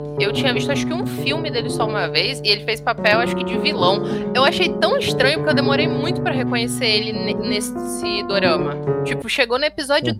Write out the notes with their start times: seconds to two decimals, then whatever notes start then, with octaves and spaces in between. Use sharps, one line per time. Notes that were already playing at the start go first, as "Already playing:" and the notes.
Already playing: D3
0.17 C#3
0.35 B2
0.54 C#3
0.73 B2
1.02 B2
1.18 D3
1.29 C#3
1.57 D3
1.69 F3
1.80 D3
2.98 F#3
3.12 F3
3.26 F#3
3.53 G#3
3.78 D3
3.81 F3
4.10 G#3
4.24 F#3
4.38 F3
4.52 F#3
4.66 G#3
4.80 G#3
5.08 D3
5.22 C#3
5.36 D3
5.51 B2
5.65 C#3
5.79 D3
6.06 B2
6.35 B2
6.91 A3
7.15 F#3
7.26 G#3
7.37 A3
7.46 B3
7.75 F4
8.02 F4
8.17 F4
8.31 F#3
8.45 F3
8.58 D3
8.87 C#3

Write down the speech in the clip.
eu tinha visto acho que um filme dele só uma vez e ele fez papel acho que de vilão. Eu achei tão estranho porque eu demorei muito para reconhecer ele nesse dorama. Tipo, chegou no episódio uhum.